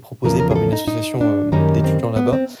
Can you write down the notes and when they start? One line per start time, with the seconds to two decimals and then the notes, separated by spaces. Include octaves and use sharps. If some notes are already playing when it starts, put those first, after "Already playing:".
0.24 E2 C#3 F3 A#3 A#4
0.40 A#4
0.51 G#4
0.55 A4
0.72 D#4
0.88 D#4
1.21 D4
1.52 F#2 D#3 G3 A#3 C#4
1.84 C4
2.16 B3
2.33 C4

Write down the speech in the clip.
proposé par une association euh, d'étudiants là-bas.